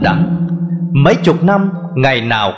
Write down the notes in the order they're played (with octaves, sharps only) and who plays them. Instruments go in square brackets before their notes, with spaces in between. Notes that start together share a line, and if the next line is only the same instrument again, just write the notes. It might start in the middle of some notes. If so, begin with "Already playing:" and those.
[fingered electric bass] E3 F3 C#4